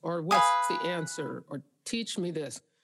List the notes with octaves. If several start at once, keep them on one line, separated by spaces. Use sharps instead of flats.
B4 F5 G#5 D#6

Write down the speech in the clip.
Or what's the answer? Or teach me this."